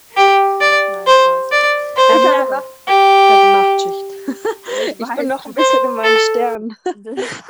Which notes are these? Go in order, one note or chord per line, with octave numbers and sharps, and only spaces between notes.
G4
D5
C5
D5
C5
G4
C5
A4